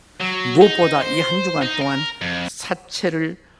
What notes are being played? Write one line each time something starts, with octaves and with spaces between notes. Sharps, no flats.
F#3
D#4
C5
D#4
A#4
F2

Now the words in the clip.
무엇보다 이 한 주간 동안 사체를